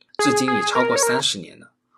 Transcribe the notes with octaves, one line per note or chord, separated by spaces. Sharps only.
G#4
G#4
A#4
C#5
A#4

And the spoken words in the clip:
至今已超过三十年了，